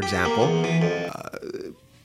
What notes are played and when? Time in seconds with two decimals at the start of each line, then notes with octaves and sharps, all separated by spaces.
0.02 G4
0.25 A#3
0.42 E2
0.64 E3
0.82 F2